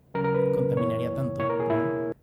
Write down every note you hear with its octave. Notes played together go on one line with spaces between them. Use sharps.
D#2 C#3 F#3 C#4 A#4
A#4
B4
F#2 E3 A#3 E4 C#5
E2 B2 A#3 E4 C#5
A#4
G#4
E4